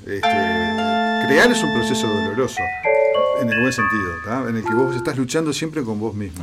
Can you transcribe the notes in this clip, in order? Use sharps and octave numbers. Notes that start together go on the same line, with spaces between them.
A3 F5 G5 A5 E6 A6
F5
F#5 A#6 B6 D#7
A4 C#5 D5 A5 C7 D7
C5 D5 D#5 C#6 F#7
G#6 A6 D#7 E7 F#7
C#6 D#6 G#6 A6 D7
F4 A5 F6